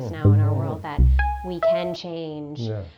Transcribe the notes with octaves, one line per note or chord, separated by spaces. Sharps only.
G#2
C2
G#5
E5